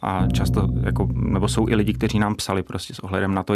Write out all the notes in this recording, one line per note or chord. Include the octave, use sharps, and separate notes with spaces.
B1 F2 A#2